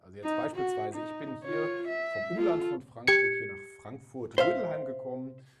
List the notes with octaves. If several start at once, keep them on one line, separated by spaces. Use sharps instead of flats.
D#4
F#4
D#4
F4 C#5
E5
F4 A4
G4 G#6 C#7
C5 E5 F5